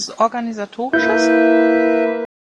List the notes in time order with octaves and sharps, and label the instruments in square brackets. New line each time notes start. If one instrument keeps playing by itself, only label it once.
[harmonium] A#3 B4 E5 [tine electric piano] E4 G6